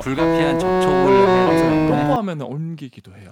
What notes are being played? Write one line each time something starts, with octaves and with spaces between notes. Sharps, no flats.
E3
F#3
G3
F#3
E3
D#3
D3